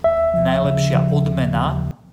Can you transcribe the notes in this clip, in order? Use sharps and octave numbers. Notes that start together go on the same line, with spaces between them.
D#2 E5
F3
C#3
F3
D#2
D#2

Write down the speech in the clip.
najlepšia odmena